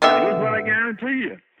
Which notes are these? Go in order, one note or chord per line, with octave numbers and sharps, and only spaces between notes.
D3 B3 G4 E5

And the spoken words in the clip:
Now, here's what I mm-hmm. guarantee you.